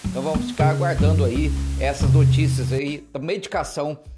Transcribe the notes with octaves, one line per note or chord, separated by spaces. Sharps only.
F#3
B3
C#3
F#2 F3
C#2
E2 C3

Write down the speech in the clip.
Então vamos ficar aguardando aí essas notícias aí da medicação